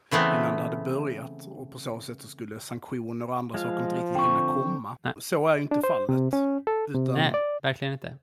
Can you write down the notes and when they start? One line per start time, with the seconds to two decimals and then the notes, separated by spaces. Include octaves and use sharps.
0.11 C#3 E3 A3 B3 C4
3.54 F3 G#3 F4 F5
4.15 D3 C4 G5 C#6
5.71 D4
5.83 C5
6.09 C3
6.33 C#4
6.67 A4
6.95 C3
7.34 D5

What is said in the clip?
innan det hade börjat. Och på så sätt så skulle sanktioner och andra saker inte riktigt hinna komma. Nej. Så är ju inte fallet. Utan, Nej, verkligen inte.